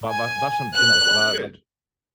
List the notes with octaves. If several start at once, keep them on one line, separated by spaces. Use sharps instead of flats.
G#5
F#6